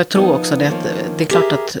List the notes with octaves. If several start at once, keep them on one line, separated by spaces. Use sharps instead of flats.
F3 A#3 B3 D#4
D#3 F3 A#3 C#4
G4 G#4 A#4 E5